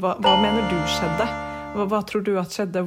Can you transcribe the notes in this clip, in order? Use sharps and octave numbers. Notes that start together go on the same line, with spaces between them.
D2 D4 C5 F5 A5 A#5 F#7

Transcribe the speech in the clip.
Hva, hva mener du skjedde? Hva, hva, tror du at skjedde?